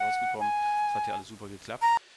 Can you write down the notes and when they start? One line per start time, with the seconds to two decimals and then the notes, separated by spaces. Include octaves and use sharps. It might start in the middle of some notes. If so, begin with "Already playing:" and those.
Already playing: F#5
0.40 G#5
1.82 A#5